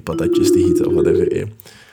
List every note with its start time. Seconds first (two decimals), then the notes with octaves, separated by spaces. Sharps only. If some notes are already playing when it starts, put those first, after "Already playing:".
0.13 E4
0.23 F4
0.33 D4 E4
0.41 F#4
0.46 D#4 F4
0.63 D#4 F4
0.90 F4 G4
0.98 F#4 G#4
1.07 G4 A4
1.16 F#4 G#4